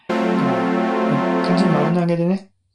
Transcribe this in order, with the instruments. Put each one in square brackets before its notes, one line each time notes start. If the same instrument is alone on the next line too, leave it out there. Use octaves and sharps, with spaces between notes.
[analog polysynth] F#3 A3 C4 F4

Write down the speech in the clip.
だから、もう完全に丸投げでね、